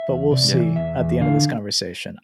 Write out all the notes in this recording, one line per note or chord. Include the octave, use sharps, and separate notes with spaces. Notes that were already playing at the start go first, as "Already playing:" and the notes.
Already playing: E5
E2
C3 D5
E3
E2 E5
E2
D3 F5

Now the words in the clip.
but we'll Yeah. see at the end of this conversation.